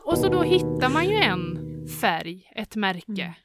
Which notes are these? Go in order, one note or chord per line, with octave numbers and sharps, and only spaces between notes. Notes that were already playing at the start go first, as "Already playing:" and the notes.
D#2 B2